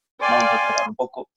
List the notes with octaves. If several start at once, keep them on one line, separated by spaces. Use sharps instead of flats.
D5 F5 G5 G#5 C6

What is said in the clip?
Vamos a esperar un poco.